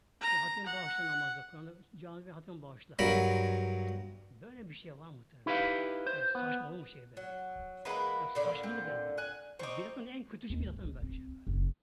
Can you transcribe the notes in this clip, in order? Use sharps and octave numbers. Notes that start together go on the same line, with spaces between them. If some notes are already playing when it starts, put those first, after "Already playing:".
A#5
F#5
G2 F#3 A#4 B5
D#4 E4 G4 B4 C5 F5
C5
B3
F#3
E3 G#3 A#3 B4 F#5 B5
A#2 D3 D5
C4
G#5 F#6
C4 D#4 C#6 D6
D#2
G#2
D2
C4
F#1